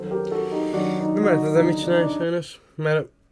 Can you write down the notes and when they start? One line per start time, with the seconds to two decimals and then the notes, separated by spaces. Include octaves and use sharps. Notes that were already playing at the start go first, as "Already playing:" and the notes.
Already playing: F#2 D#3 F#3 A4 C5
0.11 G4 A#4
0.31 F#4 A4
0.52 D#4 G4
0.73 F#2 D#3 F#3 D4 F#4
1.00 D#4
1.23 F#4
1.28 D#4
1.55 D#2 D3 F#3 D#4
1.83 D4
1.92 D#4
2.00 D4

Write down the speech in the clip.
Nem lehet ezzel mit csinálni sajnos, mert